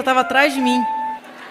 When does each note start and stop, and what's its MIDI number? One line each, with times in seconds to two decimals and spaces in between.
0.17 0.52 77
0.56 1.14 81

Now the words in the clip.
estava atrás de mim.